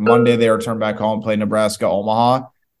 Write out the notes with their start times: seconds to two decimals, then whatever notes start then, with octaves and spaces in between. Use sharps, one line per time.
0.06 A#4 B4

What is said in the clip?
Monday they return back home, play Nebraska, Omaha.